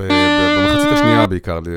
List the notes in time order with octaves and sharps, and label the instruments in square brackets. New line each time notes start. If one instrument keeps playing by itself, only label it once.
[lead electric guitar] D4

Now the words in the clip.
במחצית השנייה בעיקר,